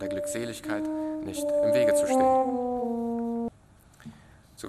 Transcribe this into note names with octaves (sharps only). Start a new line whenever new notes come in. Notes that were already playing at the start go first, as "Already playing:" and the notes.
Already playing: D4
D#4
D4
C4
B3
A#3